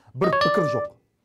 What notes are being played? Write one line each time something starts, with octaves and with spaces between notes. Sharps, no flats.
D#5
C#5
D5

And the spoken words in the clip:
бір пікір жоқ.